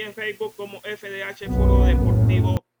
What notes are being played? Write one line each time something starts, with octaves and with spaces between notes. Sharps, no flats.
F#1 B1 B3
F#2 A2